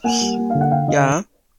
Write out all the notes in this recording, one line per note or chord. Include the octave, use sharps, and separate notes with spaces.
A#3 F#5 G#5
G3
A#3
D3 F5
F#5
D3 F5 G5
D3 D#5 F5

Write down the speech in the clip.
Ja.